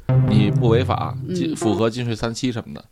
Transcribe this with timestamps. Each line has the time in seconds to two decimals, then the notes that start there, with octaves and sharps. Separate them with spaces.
0.09 C3
0.28 C3
0.47 D#3
0.66 G2
0.85 A#2
1.04 C3
1.24 D#3
1.43 F3
1.62 F3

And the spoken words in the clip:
你不违法，符合金税三期什么的。